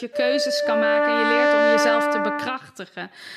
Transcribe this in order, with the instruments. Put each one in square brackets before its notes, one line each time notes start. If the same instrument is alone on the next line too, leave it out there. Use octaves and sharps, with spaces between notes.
[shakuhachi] D5
[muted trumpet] D4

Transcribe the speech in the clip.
je keuzes kan maken en je leert om jezelf te bekrachtigen.